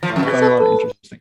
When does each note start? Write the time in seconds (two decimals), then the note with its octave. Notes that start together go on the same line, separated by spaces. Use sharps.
0.03 F3
0.09 A2
0.16 F2
0.23 B2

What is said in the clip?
I find so a lot cool. of interesting.